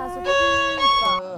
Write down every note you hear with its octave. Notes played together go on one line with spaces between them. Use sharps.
C#5
C#6